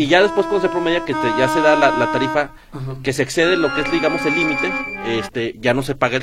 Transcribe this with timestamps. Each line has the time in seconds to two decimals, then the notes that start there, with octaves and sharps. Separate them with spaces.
0.21 E4
1.12 D#4
3.42 C4 C#4 G#4 F6
3.84 D7
4.85 G3 G4 G#4